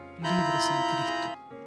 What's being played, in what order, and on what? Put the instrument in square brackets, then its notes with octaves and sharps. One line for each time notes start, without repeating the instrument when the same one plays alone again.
[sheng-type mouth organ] E4 F4 A#5 B5 G6